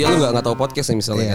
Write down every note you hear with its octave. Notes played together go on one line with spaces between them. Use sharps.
C3 F#3 A#3 D#4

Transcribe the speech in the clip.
Iya lu nggak nggak tahu podcast nih misalnya Iya.